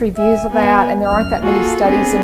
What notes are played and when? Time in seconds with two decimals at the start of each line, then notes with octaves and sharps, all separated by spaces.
0.15 E5 G#5
0.51 B3 G#5
1.02 F#2 F6
1.41 A#3 F4 F#4 G#4 A4
1.83 B3 C4 D4 G#4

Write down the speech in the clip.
reviews of that, and there aren't that many studies in